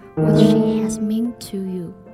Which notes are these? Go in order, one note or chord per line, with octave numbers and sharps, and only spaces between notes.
D#3
G#3
A3